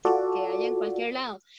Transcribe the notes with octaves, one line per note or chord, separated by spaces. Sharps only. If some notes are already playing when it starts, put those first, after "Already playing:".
F4 F#4 A4 D5